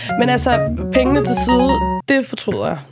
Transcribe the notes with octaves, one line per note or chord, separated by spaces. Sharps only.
F#3 F5
C#3
D#2
C#3 D#5
D#2
F#3
C#2 D#5
F#4
C3
G#4
F#3 F#5
C#2 G#5
A#5
F#3
G#5
C#2 A#5
F#3